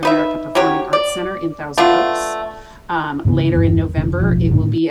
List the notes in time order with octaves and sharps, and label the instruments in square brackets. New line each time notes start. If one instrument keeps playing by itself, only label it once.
[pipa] D#4 B4 E5
F#3 C#4 G4 C#5
D5
A3 B3 D4 F4
[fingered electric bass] G#2 C#3 A#3 B3
G1 E2
F1 D3
E1 A1 F3
A2 D3 D#3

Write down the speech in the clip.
America Performing Arts Center in Thousand Oaks. Um, later in November, it will be